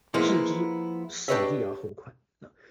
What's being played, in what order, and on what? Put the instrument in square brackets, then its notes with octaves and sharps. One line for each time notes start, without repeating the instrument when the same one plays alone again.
[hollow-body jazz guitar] F3 G#3 A#3 B3 D#4 E4
D4 G4 B4 C#5 D#5 E5